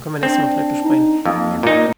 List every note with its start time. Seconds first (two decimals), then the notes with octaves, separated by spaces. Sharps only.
0.23 C4 D4
0.84 D#4
1.25 F2 A#3
1.63 A#2 A#3 D#4